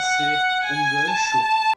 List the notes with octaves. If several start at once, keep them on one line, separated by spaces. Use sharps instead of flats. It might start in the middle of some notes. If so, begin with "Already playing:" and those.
Already playing: F#5
G#5
A5